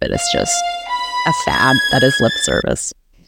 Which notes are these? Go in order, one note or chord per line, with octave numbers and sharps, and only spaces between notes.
F5
F5
B5
G#6
A6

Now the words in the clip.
it is just a fad that is lip service.